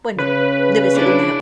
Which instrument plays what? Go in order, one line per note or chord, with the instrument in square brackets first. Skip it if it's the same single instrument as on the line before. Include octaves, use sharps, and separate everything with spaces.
[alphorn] C#3 [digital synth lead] B4
[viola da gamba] D4 E4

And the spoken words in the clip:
bueno, debe ser una